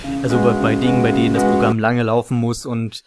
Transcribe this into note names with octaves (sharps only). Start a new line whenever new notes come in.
C#3
G#3 B3 F#4
C#3
G#3 B3 F#4
C#3
G#3 B3 F#4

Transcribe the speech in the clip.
also bei, bei Dingen, bei denen das Programm lange laufen muss und